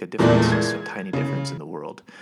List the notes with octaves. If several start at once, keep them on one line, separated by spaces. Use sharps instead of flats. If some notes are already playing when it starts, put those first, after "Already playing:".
E2 A#2 G#3 A3 D5
G#6
C#3